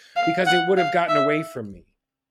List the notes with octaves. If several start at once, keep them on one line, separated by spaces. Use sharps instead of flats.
F5
F#5
F5
E5